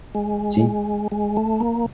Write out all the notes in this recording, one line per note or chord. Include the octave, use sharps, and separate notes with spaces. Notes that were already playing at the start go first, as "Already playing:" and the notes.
G#3
G#3
A3
A#3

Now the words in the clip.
¿Sí?